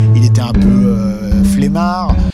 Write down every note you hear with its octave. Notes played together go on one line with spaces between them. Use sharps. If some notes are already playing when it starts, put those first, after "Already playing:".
Already playing: A2
G3
G3
F#3